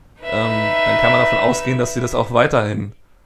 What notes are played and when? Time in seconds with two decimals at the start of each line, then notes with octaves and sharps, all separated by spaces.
0.21 D#4 B4 E5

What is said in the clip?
ähm, dann kann man davon ausgehen, dass sie das auch weiterhin